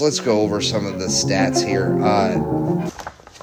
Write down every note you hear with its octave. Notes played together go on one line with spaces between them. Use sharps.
F#3
A3
F2
C3
A3
C#4
C#2
C#3
C4
F4
C3
F3
F#3
A3
D#2
D#3
F3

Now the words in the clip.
let's go over some of the stats here. Uh